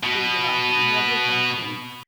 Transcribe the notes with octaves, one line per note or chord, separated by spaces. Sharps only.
B2 B3